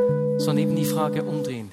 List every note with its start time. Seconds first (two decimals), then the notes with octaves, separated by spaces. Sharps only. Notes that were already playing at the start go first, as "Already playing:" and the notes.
Already playing: G#3 B4
0.09 D3
0.24 D3
0.39 D4
0.55 G#3
0.70 D3
0.85 D3